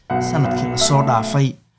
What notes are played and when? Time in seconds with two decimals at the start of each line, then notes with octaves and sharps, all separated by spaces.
0.10 B1 F#5
0.45 B1
0.81 A3 E5